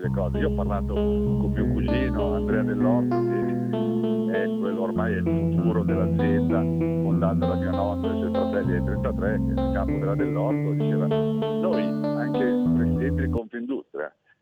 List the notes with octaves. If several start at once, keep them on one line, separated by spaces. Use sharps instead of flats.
C2
G#3
C2
G#3
C2
B2
D4
G#3
B2
B2
F4
B2
A3
A3
A3
A3
F2
E3
F2
E3
B3
E3
E3
F2
C4
C4
A3
C4
C2
C2
C2
C4
D3
D3
D3
A3
A3
A3
D4
D4
B3
E2
E2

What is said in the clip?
le cose. Io ho parlato con mio cugino Andrea Dell'Orto che è quello, ormai è il futuro dell'azienda fondata da mio nonno e i suoi fratelli nel 1933, a capo della Dell'Orto, diceva noi, anche il Presidente di Confindustria,